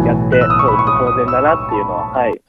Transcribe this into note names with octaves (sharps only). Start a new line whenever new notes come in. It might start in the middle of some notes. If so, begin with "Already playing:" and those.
Already playing: B1 A2 E3 B3 G#5
F#6
E6
D#6
C#6
B5
C#6
D#6
D#6
E6
C#6
A5
B5
A5
A5